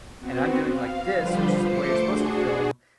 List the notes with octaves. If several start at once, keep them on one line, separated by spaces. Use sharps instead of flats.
B3 C4 F#4
F5
D3 F3 G3 F4 B4 C5
A3 C5 C6 D6 C#7
D4 F#4 G#4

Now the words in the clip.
and I'm doing like this, which is the way you're supposed to film